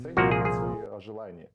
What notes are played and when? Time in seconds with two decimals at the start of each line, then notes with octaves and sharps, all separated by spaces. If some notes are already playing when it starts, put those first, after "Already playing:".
0.17 C2 A#2 F3 A#3 F#4
0.31 G#4
0.45 G#4